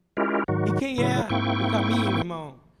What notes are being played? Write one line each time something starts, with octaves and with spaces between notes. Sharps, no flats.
G#3 C#4 E4 F4 G4 A#4
G#2 D#3 F#3 F#4
A2 C#3 F#3 E4
G#2 A#3 C4 E4 G5 C#6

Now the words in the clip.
E quem é o caminho, irmão?